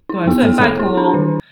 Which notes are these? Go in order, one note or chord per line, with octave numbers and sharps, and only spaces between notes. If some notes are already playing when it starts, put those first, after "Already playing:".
E4
B3
A4
A4
E4
D4
D#3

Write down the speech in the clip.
对，所以拜托，